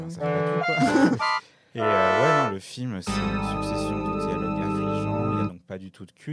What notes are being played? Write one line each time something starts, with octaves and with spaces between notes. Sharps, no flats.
D3 E3
F5
D2 G2 A#2 D4
D#5 A5 B5 C6 D6 F6
F4 A4 B4 D5 E5
G#1 G#2 G3 A4 D#6 E6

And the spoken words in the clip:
enfin, ça fait pas tout, quoi. Et euh, ouais, non, le film, c'est une succession de dialogues affligeants. Il y a donc pas du tout de cul.